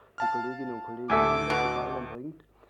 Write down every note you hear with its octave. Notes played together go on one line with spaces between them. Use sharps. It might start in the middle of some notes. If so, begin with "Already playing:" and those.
F5 A5 F6
D2 A2 A4 E5 G#5 D6
B2